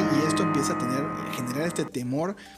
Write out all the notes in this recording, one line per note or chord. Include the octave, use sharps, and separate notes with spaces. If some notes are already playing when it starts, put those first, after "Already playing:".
Already playing: A#1 G#2 E3 D#4